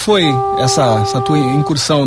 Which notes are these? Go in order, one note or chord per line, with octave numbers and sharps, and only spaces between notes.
G4